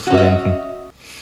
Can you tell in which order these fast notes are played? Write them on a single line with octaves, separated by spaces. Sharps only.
F#4 C#4 E5 D#5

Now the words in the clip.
verwenden.